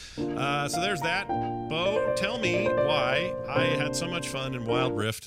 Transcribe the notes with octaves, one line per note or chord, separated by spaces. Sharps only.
D3 A#3 D4 F4
F5
A#5
A#2 A#3 D4 F4 G5
D5
C5
D5
A#2 A#3 D4 F4 C5
D5
C5
D5
C5
D5
C5
C3 A#3 D4 C5
F3 D4 F4 A#4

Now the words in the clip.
uh, so there's that. Bo, tell me why I had so much fun in Wild Rift